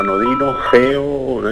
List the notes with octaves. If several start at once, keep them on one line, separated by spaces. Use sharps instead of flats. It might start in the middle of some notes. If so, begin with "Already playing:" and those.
Already playing: E6 D7
B5
B5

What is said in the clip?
anodino, feo,